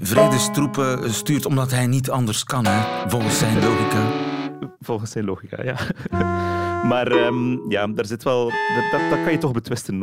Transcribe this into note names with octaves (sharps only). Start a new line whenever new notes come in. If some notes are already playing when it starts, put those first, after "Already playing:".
G#3 E5
F3 B3 C#5 F#5
D3 C#4 A4
F#4
F#2 F4
E4 F4 G#4 A#5 B5 E6
G#4 A5
E3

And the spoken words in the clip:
vredestroepen stuurt omdat hij niet anders kan, hè, volgens zijn logica. Volgens zijn logica, ja. Maar um, ja, daar zit wel, dat, dat, dat kan je toch betwisten